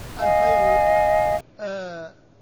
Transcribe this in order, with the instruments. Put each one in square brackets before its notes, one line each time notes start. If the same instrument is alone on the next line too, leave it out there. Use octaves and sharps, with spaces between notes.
[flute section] D#5 F5 G#5